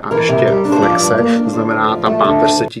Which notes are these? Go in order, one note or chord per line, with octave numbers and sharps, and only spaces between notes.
E3 A#4
C3
G3
D4
C5
F3 D5
G2
A#3
D4
D3 C5
D2
F3
A3
D3
D2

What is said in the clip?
a ještě flexe, to znamená, ta páteř se ti